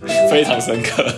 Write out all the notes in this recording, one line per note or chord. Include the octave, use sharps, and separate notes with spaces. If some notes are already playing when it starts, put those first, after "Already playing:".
Already playing: A2 G3 B3
E5
G5
G5
F#5
A4